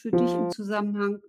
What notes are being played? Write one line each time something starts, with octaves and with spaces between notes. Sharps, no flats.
F3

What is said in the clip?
für dich im Zusammenhang,